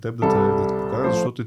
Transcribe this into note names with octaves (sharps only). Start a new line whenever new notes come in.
C2 C3 G3 A4
F3 A3 C5